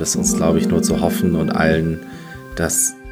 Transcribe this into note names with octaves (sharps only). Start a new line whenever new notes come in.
F#3 G#3 A#3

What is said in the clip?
es uns, glaube ich, nur zu hoffen und allen das